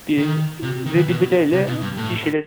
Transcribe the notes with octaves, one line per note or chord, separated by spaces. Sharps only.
D#3
C3
D#3
E3
B2
C3
B2
G2
A2